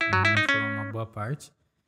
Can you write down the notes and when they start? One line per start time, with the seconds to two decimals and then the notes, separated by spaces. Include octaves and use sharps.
0.01 E4
0.13 F#3
0.25 E4
0.37 D#4
0.49 C#4